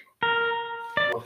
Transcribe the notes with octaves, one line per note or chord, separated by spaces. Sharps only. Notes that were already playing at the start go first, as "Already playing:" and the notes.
A#4
D5